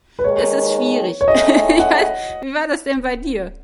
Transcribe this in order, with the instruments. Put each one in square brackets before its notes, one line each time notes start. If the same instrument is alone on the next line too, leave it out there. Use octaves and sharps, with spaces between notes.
[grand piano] B4
[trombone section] D#2 D#3 G#3 [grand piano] C#5
[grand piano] C#5
[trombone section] A2 G#3 C#4 [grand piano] D#5
[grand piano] F#5